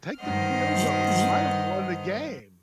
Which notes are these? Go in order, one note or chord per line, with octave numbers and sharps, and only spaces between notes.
G2 D#3 C5 D#5 F#5 F6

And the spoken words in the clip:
Take the field goal. You ye- might have won the game.